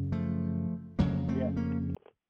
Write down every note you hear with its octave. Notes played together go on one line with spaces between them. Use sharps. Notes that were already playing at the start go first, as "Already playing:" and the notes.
Already playing: F#2 C#3
F3 A3
F2 C#3 F#3 A#3
A3 C4
A#3 C#4